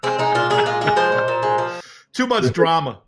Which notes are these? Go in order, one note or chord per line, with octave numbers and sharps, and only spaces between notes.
G#3 C4
G#3 D#4
A#2 F4
A#2 G#4
G#3 F4
G#3 G#4
F3 C5
A#2
A#2
G#3
F3